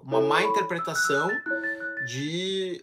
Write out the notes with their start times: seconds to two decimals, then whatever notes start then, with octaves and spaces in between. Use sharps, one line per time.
0.11 E4 A4 C#5
0.34 C#6
0.45 B5
0.79 E6
0.95 F#6
1.05 E6
1.13 F#6
1.29 A6
1.46 E4 C#5 F#6
1.63 A6
1.80 F#6
1.97 A6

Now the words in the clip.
uma má interpretação de